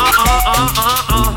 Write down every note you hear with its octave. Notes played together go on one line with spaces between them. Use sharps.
G5
F6
D6
F#5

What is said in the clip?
Uh-uh, uh-uh, uh.